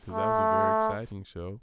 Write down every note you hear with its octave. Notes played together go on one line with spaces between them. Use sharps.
A3